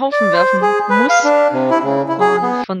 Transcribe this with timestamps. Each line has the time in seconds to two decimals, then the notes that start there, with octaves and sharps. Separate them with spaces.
0.12 D5
0.33 C5
0.62 G#4
0.90 B4
1.10 F5
1.24 D4
1.53 C3
1.71 E4
1.84 C#3
2.09 E4
2.20 G#4
2.42 B3